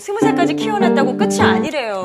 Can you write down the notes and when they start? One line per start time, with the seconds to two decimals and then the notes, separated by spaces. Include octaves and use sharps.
0.22 D3 C4
0.41 D3
0.61 A3
0.80 G3 A#3
1.01 D3
1.20 G3
1.39 A2 A3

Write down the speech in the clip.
스무 살까지 키워놨다고 끝이 아니래요.